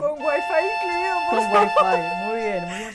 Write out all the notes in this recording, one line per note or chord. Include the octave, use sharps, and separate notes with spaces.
F5 A5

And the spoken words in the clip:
Con wifi incluido, por Con wifi. Muy bien, muy bien